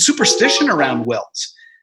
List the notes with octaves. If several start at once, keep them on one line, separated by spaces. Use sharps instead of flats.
A4 B4 G5 G#5
F4 F#4 A4
F#4 A4 C#5 G5 A#5
D6
G4 A#4 E5 G5 G#5
D#4